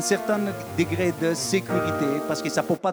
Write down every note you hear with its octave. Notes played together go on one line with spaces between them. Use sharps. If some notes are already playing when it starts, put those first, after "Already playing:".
Already playing: A#3 F4 A#4 F5
A3
C3
A2
G2
G2
A2
A2
C3
A#2
A#2 A#3 D#4 G4 A#4 D#5
G2
A#2
A2